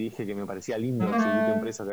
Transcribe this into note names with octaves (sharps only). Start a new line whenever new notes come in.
F#3
G#3
A#3
A3